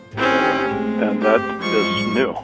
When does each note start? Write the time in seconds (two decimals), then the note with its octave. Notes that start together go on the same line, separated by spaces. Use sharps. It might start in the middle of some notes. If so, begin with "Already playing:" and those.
0.17 D#3 C4 C#4 E4 G4
0.69 G#3 A3 C4
1.22 G4
1.60 F#2 F3 G3 G#3 C#6